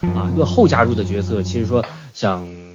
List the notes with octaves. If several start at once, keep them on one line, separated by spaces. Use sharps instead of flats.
F#2 F3